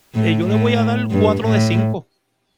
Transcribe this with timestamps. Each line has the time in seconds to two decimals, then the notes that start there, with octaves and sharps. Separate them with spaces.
0.15 A2
0.47 A2
1.11 G2
1.42 A2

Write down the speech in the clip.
eh, yo le voy a dar 4 de 5.